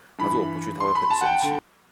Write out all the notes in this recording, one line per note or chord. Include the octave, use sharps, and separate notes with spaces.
G2 E3 B5
C6
B5
A5
F#5
G5
D3